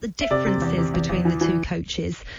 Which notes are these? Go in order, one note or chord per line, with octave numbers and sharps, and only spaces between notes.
E5
C3 D5
C3
E2
C3
E2
E2
E3
E3